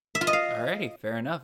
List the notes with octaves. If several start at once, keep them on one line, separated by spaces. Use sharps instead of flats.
E5
F4
D#5
F5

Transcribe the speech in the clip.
Alrighty, fair enough.